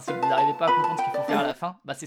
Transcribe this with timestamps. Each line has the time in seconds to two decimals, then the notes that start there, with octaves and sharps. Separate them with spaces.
0.07 F4 B4 F5
0.22 A5
0.38 A5
0.67 F4 B4 B5
0.84 A5
0.98 G5
1.14 D5
1.28 D4 A4 F5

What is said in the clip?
Si vous n'arrivez pas à comprendre ce qu'il faut faire à la fin, bah c'est